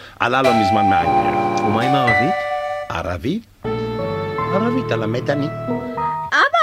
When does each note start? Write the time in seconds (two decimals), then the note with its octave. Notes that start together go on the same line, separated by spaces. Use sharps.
0.44 E5 G5
1.00 G2 A#2 C#3
1.81 D5 F#5
2.07 B6
3.64 A#1 A3 A4
3.99 G1 E3 C#5
4.38 D#1 C6
5.28 E5
5.68 B3 A#4
5.97 D#2 A#5 D#6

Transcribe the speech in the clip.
עלה לו מזמן מאנגליה. ומה עם ערבית? ערבית? ערבית אלמד אני. אבא,